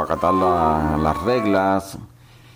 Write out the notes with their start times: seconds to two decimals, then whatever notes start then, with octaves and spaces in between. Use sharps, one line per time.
0.16 C6
0.32 F#4
0.54 A#5
0.76 D4
0.96 C#6
1.23 E5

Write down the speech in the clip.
acatar las reglas